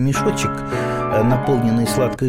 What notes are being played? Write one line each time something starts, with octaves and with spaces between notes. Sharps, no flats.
C#3 G#3 C#4 E6
E6
B2 A3 D4
D6
G#5
A5
C#3 G#3 D4 G#5
F#5
G#2 G#3 D4